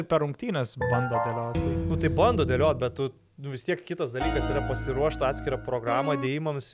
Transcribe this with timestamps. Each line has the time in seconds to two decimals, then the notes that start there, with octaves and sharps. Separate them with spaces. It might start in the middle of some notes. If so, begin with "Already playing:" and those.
0.80 F2 B2 B4 A5 A6
0.93 G5 F6
1.13 D5 F5 A5 A#5 C6
1.55 G1 F2 E3
4.20 A1 D#4 F5 F#5
5.87 C#4 C#5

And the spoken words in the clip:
ir per rungtynės bando dėlioti. Nu tai bando dėlioti, bet tu nu, vis tiek kitas dalykas yra pasiruošti atskirą programą dėjimams